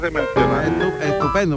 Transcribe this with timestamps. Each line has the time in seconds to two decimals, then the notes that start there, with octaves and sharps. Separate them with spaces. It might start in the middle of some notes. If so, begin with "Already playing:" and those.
0.15 A#4 C5
0.36 F1 G3 C4 G#4 G#5 D6
0.64 E2 E3 F3
0.79 F#4 G#4 G#6
1.05 G4 D5
1.20 B5 D6 E6